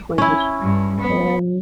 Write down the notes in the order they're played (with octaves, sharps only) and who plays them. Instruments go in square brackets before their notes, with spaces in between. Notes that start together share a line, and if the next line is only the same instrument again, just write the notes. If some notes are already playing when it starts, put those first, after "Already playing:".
[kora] C#4 E4
[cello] G2
B3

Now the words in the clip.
coisas. Um,